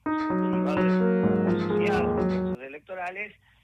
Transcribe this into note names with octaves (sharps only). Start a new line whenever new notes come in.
D#4
F#3
F#3
F#3
A#3
G#2
F3
G#3
D#2
F#3